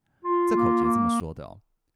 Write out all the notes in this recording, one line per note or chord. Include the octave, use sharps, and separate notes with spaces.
F4
A#3
A#3